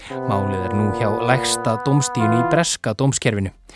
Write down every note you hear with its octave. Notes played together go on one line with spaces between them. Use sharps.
C3 B3
A#2
E3 F4